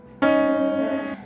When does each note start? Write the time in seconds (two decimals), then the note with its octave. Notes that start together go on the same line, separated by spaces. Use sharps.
0.22 C#4 D#4